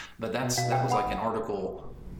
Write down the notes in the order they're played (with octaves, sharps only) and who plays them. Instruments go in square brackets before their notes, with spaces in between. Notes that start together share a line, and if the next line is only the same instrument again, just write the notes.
[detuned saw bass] B2
[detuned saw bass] B2 [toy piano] F5
[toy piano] G5
F#5 B5 D#6
[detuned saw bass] G#1